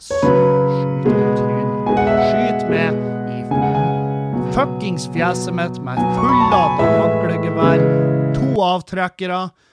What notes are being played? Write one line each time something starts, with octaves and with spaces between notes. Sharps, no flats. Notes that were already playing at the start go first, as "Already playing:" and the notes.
C#5
C#3 F#3 B4
B2 G#3
B2 G#3 G#5
F#5
E5
F#5
B2 G#3
C#3 G#3 G#5
F#5
G#5
B2 F#3
B2 F#3
B2 F#3 G#5
C#6
B5
A5
G#5
A2 E3 G#3 E5
C#3 E3 G#3